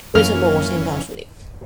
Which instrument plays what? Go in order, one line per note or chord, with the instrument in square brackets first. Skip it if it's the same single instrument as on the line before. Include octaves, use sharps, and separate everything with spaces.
[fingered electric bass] F#2 [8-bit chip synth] E3 C#4 [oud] A#3 [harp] F6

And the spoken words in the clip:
为什么？我先告诉你，